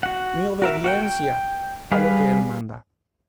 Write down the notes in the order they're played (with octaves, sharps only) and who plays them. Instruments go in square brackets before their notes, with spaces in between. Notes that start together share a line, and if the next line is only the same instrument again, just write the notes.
[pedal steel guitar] F#4 F#5
F#4 A#4 E5
F#4 F5 G5
G5
G3 G#4 B4 F5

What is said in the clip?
mi obediencia a lo que Él manda.